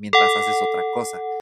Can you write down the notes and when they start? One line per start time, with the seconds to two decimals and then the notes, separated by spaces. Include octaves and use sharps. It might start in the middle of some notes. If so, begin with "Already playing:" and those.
0.13 A4 F#5